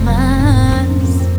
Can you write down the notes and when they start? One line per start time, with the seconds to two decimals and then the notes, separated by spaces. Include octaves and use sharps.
0.08 F#3
0.40 G#2
0.72 C#4